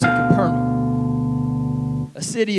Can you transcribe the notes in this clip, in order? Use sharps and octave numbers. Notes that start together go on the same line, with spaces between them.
D2 B2 D3 F5